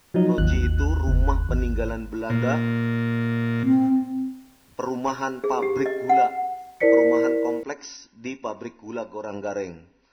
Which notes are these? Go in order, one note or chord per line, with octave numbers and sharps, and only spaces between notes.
F3 F#3 D#4
G#1 D#2 F#6
F#1
G#1
A#2
C4
G#4
G4
D#5
F#5
E4 A#4 C5 D5 B6 C#7